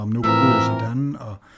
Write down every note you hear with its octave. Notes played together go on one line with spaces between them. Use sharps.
A2 E3 F3 C4 A#4 E5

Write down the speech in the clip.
om nu ryger Zidane og,